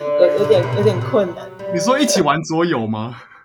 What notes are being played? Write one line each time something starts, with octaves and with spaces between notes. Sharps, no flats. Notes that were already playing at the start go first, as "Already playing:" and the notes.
Already playing: D3
D3
C3
B2
C3
B2
B2
C3
F#3
G3